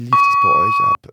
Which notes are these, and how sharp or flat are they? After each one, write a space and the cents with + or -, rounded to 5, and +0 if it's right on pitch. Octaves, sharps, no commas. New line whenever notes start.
C#6 +30